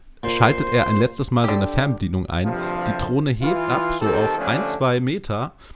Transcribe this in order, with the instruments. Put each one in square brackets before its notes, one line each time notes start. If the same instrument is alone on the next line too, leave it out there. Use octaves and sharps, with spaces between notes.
[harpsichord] A#2 [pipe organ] C5 C6
[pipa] D3 G4
[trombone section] D2 G2 C3 F3
E3 F4
D#3 C4 G4 A4
D3 F3 G3 A3 C#4 D4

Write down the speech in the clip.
schaltet er ein letztes Mal seine Fernbedienung ein. Die Drohne hebt ab, so auf ein, zwei Meter